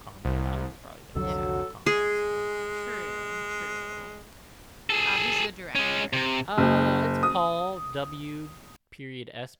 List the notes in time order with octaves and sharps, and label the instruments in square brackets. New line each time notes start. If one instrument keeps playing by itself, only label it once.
[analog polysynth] C2
[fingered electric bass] C2 F2 D3 [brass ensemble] F#3 [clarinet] A4
[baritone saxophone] G#3 [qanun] G#4
[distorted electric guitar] G#4 A4
G#3 C#4
C3
[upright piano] F#1
D#6